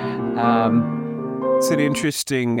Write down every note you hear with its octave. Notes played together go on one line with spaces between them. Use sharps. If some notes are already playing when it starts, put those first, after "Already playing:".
Already playing: C2 A#2
A#2
A#3 D5 D6
D#3
A#3
C3
C4 C5 C6
A#2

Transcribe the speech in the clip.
Um, it's an interesting.